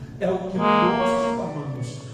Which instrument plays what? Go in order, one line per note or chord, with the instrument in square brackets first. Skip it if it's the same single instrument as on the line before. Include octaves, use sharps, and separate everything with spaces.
[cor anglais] G#3 [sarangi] A#3
[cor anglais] C#5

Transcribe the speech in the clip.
É o que nós te clamamos